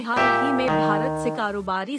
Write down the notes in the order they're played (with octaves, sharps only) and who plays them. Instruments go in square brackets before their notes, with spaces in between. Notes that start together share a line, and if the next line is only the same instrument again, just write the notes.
[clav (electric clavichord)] A#2 G4 E5
D#3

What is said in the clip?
हाल ही में भारत से कारोबारी